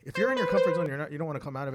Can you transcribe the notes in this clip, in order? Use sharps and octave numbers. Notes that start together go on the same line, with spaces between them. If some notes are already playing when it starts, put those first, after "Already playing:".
C5
B4
C5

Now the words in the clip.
If you're in your comfort zone, you're not, you don't want to come out of